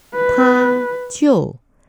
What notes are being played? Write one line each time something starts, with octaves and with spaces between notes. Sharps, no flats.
B4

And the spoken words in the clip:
他就